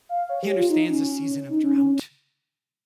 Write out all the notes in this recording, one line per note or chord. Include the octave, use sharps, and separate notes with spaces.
F5
C#5
G4
F4
D#4
C#4
D#4
C#4
C#4